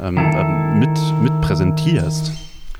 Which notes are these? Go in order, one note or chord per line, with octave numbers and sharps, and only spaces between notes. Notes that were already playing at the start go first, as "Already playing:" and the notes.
D#3 E4 A4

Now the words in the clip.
ähm, ähm, mit, mit präsentierst?